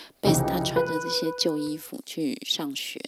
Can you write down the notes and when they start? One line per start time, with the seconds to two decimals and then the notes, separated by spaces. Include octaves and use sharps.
0.25 C2 F2 C#3 E3 D#4 G5
0.76 B4